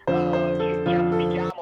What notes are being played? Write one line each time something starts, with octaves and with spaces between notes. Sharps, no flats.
F2 D3 F3 C5
C5
A4
F2 D3 F3 F4
A4